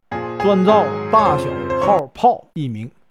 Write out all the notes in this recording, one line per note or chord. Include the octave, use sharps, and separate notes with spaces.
A#2 F3 G#4
G#4
G#2 D#3 F#3 G#4
C#5
F2 C#3 F3 C5
C5
D#3 F#3 C#5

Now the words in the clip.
专造大小号炮一名；